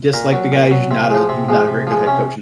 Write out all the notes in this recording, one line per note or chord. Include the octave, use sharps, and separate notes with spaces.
A#2 A#4
F#3
A#2
F#3
C3 C4
F3 G#3
C3 C4
F3 G#3
C3
F3 G#3
C3 C#4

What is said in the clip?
dislike the guy. He's not a. He was not a very good head coach in